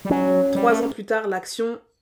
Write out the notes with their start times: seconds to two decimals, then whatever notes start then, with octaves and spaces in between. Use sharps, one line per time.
0.05 G3
0.10 F#3 C#4
0.55 G3
0.69 A3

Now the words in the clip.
Trois ans plus tard, l'action,